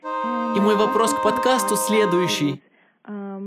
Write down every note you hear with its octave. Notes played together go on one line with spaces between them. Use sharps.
D#4 C5